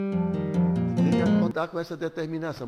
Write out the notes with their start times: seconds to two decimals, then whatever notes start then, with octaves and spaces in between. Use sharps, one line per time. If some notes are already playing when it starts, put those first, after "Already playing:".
Already playing: G3
0.12 F2
0.34 D#3
0.54 F2
0.76 A#2
0.97 F3 C4
1.12 A#3
1.18 A#2
1.26 G#3